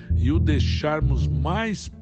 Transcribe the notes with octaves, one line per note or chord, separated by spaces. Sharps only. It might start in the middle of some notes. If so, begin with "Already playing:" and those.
A1 E2
E2 G#2 B2 E3
B1 C#3
D#2 D3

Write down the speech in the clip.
e o deixarmos mais